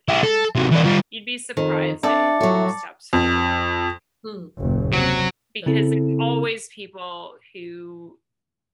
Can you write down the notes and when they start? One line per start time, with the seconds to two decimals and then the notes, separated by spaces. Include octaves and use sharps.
0.09 E4 G4
0.23 A4
0.56 C3 F#3
0.72 E3 D4
0.86 G3 F4
1.57 F2 D#3
2.03 C4 D4 A4 D5 E5
2.41 A2 F#3 F#4
3.13 F2
4.59 F#1 D#2 A#2
4.93 C3 F#3
5.66 C#3 C4 E4 A4